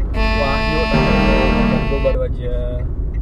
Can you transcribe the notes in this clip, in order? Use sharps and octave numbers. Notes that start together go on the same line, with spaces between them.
A3
D#3 G3 A#3